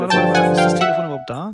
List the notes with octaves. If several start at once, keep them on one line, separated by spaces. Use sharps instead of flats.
G2 D3 F3 G5 A5
F#5 G#5
F5 G5
E5 F#5